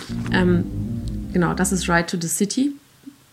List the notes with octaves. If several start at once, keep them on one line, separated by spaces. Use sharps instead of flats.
A#1 A#2
A#1 A#2
G#1 G#2
G2
G#1 G#2
A#1 A#2
G#1 G#2
C2 C3